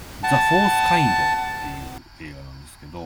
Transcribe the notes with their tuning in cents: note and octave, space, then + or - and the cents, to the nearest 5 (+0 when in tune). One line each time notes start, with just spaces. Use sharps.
F#5 +25 A5 +0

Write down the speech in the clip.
ザ・フォース・カインドっていう映画なんですけど。